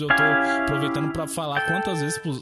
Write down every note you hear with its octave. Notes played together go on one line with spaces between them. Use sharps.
C#4 E4 G4 F5 G#5
A4 G5